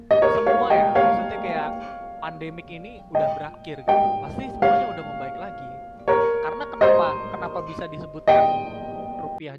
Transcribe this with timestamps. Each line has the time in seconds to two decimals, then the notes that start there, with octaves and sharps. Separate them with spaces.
0.11 D#5
0.22 A#4 C#5
0.46 C#5 F5
0.70 D#5 G5
0.95 C#5 F5
3.15 D#5 G5
3.88 D#5 G5
4.62 C#5 F5
6.08 A#4 C#5
6.81 C5 D#5
8.27 D#5 G5